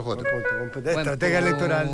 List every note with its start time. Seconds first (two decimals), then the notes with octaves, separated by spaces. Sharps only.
0.24 C#5
0.45 B4
1.45 A4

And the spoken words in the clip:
es Buen otro. punto, buen punto. Buen Estrategia punto. electoral.